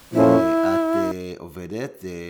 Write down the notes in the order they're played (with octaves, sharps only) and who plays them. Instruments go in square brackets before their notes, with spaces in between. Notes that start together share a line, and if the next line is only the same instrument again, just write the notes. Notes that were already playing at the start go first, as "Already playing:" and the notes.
[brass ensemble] A#2 F3 C#4 F4 A4 [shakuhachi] E4